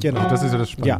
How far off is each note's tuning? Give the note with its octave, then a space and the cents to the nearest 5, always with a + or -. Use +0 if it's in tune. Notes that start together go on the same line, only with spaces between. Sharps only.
F#3 -45 F#4 +0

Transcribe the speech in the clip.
genau. Also das ist ja das Spannende Ja.